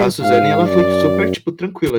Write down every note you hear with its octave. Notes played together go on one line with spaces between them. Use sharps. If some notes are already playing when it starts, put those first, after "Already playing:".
G#2 F5
F#2 D5